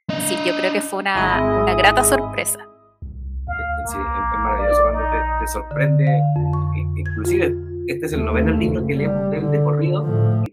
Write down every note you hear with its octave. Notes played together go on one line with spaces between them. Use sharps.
D4 D#5
G#1 G#3 E4 D#5
C2
D2 F5
C2 A#3
A#1
D5
D#4
D3
F5
F2
C#6
G#6
F4
D#2 A3
F#1
G3
D3
A2 F3